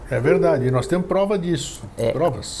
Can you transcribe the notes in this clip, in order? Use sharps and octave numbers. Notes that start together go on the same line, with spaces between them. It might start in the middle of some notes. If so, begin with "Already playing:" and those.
F#4 G4 A4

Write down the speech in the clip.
É verdade, e nós temos prova disso, é, provas.